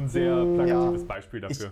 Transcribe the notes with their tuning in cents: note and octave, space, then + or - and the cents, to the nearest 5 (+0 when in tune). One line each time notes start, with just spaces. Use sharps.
F3 -5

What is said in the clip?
ein sehr plakatives Ja, Beispiel ich, dafür.